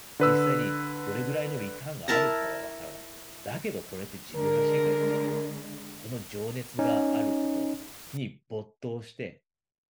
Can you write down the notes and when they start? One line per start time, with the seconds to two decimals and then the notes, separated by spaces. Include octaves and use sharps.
0.20 D3 B4 E6
2.08 E4 A#4 A5 A#5
4.35 D3 G#3 A#4
6.79 C#4 D#4